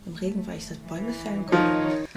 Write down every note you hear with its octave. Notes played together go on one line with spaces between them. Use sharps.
A3
E3
D#3 F3 D#4 C#5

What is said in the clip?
Im Regenwald, ich dachte, Bäume fällen, oh Gott.